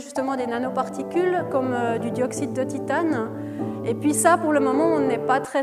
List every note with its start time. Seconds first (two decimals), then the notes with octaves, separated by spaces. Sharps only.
0.16 D4 E5 A5
0.28 D5 G5
0.40 B3 D5 G5
0.53 D5 G5
0.65 G3 B4 E5
0.81 B4 E5
0.90 D4
0.97 G4 B4
1.14 E3 D5 G5
1.26 D5 G5
1.38 A2 B4 E5
1.51 G4 B4
1.63 A2 B4 E5
1.75 D5 G5
1.87 E3 B4 E5
2.00 A4 D5
2.12 A2 A4
2.37 A2 G4
2.61 D4
2.78 G4
2.86 D4
2.94 A4
3.10 A2
3.35 D4
3.59 A2 G4
3.84 A2
4.08 A3
4.33 A3
4.57 A3 A4
4.73 G4 B4
4.82 D3
4.98 A4
5.06 D4 G4
5.23 A4